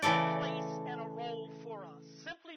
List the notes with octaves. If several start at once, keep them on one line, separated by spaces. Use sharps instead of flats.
C#3 E3 A3 A4 D5